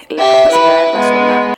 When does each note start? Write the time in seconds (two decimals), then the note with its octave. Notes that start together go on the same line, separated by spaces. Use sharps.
0.18 G4 E5
0.51 E4 B4
0.95 G#3 B3